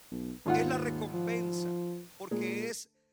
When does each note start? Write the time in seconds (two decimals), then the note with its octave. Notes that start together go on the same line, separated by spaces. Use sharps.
0.11 B1
0.46 G#1 D#2 F4 F#5
1.14 F3
2.31 A#2 G#3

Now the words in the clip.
es la recompensa, porque es